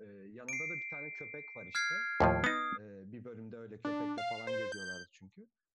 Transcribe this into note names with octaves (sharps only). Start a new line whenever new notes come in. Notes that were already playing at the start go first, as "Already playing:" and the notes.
C7 D7
F6 G#6 C7
D#2 A2 F3
B3 D#4 D#6
D4
F5
C5
G6